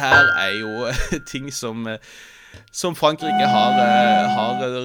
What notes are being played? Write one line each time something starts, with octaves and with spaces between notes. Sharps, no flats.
F6 G6
G#3 F#5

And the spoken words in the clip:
her er jo ting som uh, som Frankrike har, uh, har